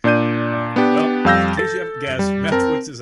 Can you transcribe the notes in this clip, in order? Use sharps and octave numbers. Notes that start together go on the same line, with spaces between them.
A#2 D4 D5 G6 D#7
B3 D4 G4
F2 G3 F5 E6 G6 A#6
A4 A6
G3
C4 A#4 A5